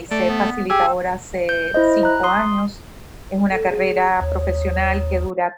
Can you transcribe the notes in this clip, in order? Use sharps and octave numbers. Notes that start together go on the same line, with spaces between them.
A3 D5
B3
G4 G#4 G5 E6
G6
E4 C5 D#5
A#5 F#6
C6 D#6
A4
G#4
D#2 C#5